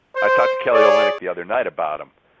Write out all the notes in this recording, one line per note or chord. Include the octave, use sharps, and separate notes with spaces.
C5
G#4 C#5 D5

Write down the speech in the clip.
I talked to Kelly Olynyk the other night about him,